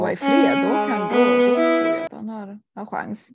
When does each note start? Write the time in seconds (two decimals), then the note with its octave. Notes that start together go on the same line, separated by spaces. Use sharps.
0.22 C#4
0.67 G#3
1.11 B3
1.55 E4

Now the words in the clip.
vara i fred, då, kan, då, då tror jag att han har, har chans.